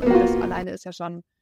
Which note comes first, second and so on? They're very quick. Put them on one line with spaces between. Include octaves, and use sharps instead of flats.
B3 A#3 F#4 F4